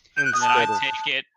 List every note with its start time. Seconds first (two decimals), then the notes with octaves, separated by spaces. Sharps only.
0.17 G6
0.25 F#6
0.33 D#6
0.42 A5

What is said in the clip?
and then I of take it.